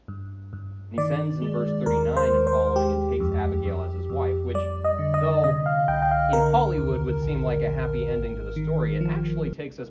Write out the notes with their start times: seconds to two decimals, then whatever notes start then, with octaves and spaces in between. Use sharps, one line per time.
0.08 G2
0.53 G2
0.98 D#3 D5
1.42 G#3
1.86 D#2 A#4
2.17 C5
2.32 D#2
2.47 C5
2.76 G#3 G4
3.20 F2
3.66 F2
4.10 F2
4.54 G3 D5
4.85 D#5
4.99 D3
5.14 D#5
5.44 C3 D#5
5.66 F5
5.88 C2 G5
6.02 G5
6.11 F5
6.33 D3 A#4
6.78 D#2
7.22 A#1
7.66 A#1
8.12 G#1
8.56 D#3
9.01 F3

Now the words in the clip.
And he sends in verse 39 and following and takes Abigail as his wife, which, though in Hollywood would seem like a happy ending to the story, it actually takes us